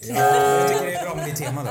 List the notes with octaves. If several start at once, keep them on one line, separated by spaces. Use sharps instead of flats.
C#3 F#5 G6